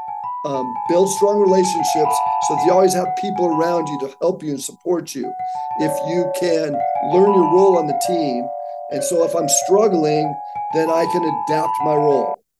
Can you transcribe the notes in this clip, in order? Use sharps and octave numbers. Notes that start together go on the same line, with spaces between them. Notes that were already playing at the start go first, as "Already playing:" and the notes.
Already playing: F#5 A5
G#5
B5
A5
G#5
A5
A5
A5
G#5
G#5
F#5
F5
F#5
B5
A5
A5
G#5
F#5
F#5
F#5
G#5
B5
F#5
F#5
A5
A5
C#5
D5
C#5
D5
F5
F#5
G#5
A5
B5
A5
G#5
F#5
F5
D5
D5
C#5
C#5
D5
F5
F#5
F#5
F5
F#5
G#5
G#5
A5
B5
A5
G#5
A5
B5
F#5
F5
D5